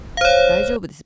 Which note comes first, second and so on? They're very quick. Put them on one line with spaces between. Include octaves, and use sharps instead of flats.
F5 C5 C#5